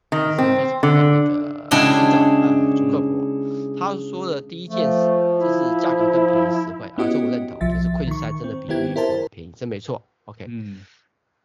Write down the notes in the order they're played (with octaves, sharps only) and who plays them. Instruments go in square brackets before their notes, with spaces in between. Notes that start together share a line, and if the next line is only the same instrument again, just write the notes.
[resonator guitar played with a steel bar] D#3
C4
D3
[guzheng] C#3 G#3 D4 E4 F#4 G4
[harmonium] F3 [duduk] A3
[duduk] E4
[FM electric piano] B3 C#4 E4 F#4 G4 D#5
B1 F3 E5 A6
D#3 C#6
C4
D#3 B3 C4 E4 G4 G#6
E4 A#4 C5 A5